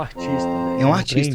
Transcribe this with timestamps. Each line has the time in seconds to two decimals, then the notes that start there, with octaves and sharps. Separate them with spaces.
0.17 F2 C4 C5 A#5